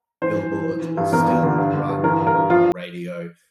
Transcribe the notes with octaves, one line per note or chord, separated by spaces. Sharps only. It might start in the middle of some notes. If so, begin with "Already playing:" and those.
E3 C5
E3
E3
E3
E3
G2
E2 A#4
E2
D3
G2
D3
G2
E3 A#4
G2
A#4
G2
F3 F4